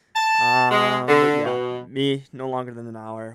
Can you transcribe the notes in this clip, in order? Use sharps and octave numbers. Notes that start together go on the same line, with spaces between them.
A5
G#3
D3
B2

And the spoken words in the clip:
Um, but yeah, me no longer than an hour.